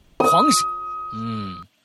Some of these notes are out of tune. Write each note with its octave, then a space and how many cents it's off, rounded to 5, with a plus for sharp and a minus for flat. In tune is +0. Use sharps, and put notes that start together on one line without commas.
D#6 +25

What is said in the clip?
狂喜，嗯，